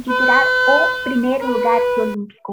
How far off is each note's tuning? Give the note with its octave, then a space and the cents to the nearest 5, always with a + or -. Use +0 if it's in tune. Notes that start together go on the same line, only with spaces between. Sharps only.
B4 +45
B4 -5